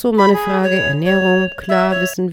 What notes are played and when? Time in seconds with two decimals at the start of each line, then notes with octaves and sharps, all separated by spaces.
0.18 B5
0.33 G#4
0.63 C#5
1.05 C#5
1.69 E5
1.90 C#5